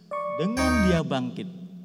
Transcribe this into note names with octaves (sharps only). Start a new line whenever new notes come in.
D5 C#6
D#2 D#4 C#5 G5 C#7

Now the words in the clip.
dengan dia bangkit